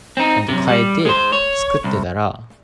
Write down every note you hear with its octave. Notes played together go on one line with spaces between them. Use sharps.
C4 D#4
F#2 C3
G3
G#3 C5
C#5
C2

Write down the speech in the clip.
ちゃんと変えて作ってたら